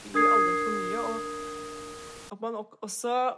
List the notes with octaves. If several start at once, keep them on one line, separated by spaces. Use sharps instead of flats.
D4 A#4 D#6 G#6 C7